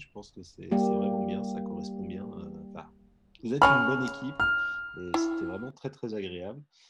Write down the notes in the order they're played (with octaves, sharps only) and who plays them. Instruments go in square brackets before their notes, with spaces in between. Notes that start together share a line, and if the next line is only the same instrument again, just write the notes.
[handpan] G3 A#3 G4
[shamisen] C#3 C#4 B5 [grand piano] F6
[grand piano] F6
[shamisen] E4